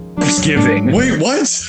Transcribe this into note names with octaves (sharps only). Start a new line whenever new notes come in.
F#3 D4
F#3
G#2 D4
F#3
F#1